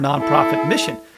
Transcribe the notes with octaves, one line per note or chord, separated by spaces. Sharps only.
E4 A4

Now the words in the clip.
nonprofit mission.